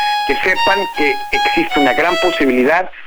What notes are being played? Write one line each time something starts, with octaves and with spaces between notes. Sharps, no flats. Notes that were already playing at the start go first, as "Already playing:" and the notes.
Already playing: G#5
A#5
G#5
G#5
F#5
E5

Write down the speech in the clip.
que sepan que existe una gran posibilidad